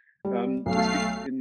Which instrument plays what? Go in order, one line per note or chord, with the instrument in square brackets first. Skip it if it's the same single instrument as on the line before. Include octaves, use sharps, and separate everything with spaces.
[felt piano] G3
[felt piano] B1 [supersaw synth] A3 F5 C7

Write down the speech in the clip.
Ähm, es gibt in